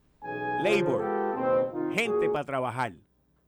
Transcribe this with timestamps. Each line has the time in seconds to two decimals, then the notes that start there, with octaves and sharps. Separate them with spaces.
0.23 B1 E3 C#4 G#4 G#5
0.64 C#3 F3
0.97 G#3 B3 F4 G4 A4
1.33 F#1 D#2 B2 C4
1.72 C3 D#3 D#4 F4
2.04 A#1 A#2 F#4 G#4